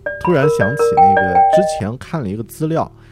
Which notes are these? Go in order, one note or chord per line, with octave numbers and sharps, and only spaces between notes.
D5
B5
A#4
D5
A#4
G5
D5
G5
D#5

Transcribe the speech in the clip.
突然想起那个之前看了一个资料，